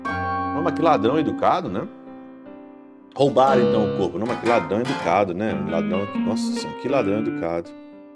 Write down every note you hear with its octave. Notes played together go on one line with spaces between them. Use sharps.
F#2 C#4 E5 G5 C#6
C#2
E3 B3
A3 C4 D#4 F4
D3 F3 B4 C5 F5 G#5
A2 C3
G2
G#3
C#5
A#3
A#4
D3